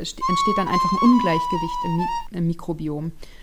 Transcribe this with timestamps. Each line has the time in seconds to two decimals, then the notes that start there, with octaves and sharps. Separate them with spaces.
0.21 C6
0.28 C#6
0.65 B5
0.70 C6
0.98 C#6
1.06 C6
1.13 B5
1.55 A#5
1.69 B5
1.83 A#5
1.98 A5
2.08 A#5